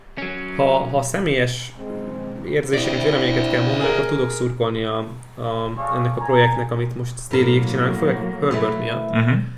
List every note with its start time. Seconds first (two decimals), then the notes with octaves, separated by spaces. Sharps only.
0.18 F#3 C#4
1.77 G#3 C4
2.74 C4 D4 E4 D5 E5
3.81 G#4 A#4
5.77 F#4 G#4 A4 C#5 D5 F5
6.18 G#5 A#5
7.31 A2 F#3 A#3 A#4
8.51 E3 A3 E4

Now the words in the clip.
ha, ha személyes érzéseket, véleményeket kell mondani, akkor tudok szurkolni a, a, ennek a projektnek, amit most Staleyék csinálnak, főleg Herbert miatt. Uh-huh.